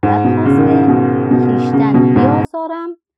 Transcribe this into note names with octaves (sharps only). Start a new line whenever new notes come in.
G#2
B2
C#3
D#3
C#3
B2
B2
C#3
B2
G#2